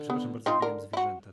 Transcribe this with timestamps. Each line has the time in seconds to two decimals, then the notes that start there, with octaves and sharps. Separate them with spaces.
0.10 B3
0.46 C4 D#4 F4
0.62 D3 A#4
0.93 E4 F#4